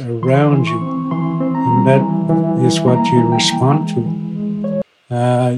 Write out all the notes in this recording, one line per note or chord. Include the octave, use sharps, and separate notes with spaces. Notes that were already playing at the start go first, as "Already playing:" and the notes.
E3 C6
E3
C#6
C4
E3 C6
C4
A#5
G3
E3
E3
E3
A#3 A#5
E3
G5
E3
G#3
E3
G#3
E3 C#5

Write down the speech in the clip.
around you, and that is what you respond to. Uh,